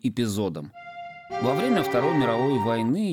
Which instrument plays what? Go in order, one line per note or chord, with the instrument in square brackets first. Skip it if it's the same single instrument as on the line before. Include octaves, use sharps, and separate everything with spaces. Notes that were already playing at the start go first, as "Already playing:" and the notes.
[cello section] F5
[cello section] C#3 G4 [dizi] F5
[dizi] A#5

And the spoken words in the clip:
эпизодом. Во время Второй мировой войны